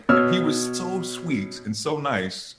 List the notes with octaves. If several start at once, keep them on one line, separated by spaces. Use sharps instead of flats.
B2 C#5 E6 F6